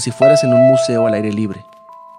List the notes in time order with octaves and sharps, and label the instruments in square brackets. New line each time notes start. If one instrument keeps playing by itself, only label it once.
[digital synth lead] E5